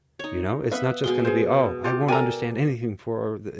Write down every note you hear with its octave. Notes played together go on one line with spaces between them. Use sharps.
D#4 C#5
B3 B4 E5 F5
B2 G#3 C6
G#4 C5
F4 G4
A4 A#4 D5 G5 G#5 A#5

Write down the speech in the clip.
you know, it's not just going to be, oh, I won't understand anything for the,